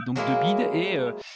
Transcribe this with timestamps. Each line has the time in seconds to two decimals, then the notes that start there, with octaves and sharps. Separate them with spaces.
0.15 F#3 G#3 A#3 E4